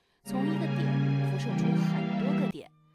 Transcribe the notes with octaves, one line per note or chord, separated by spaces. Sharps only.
C#3 G3 A#3 A#5
G#5
E3 G3 A#3 G5
F5
E5